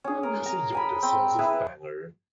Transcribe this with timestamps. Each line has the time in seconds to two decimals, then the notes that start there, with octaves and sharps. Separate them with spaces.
0.04 C#4 G#4
0.23 A#4
0.46 A#5
0.73 A#4 G#5 B5
1.03 C4
1.39 E4 G#4 B4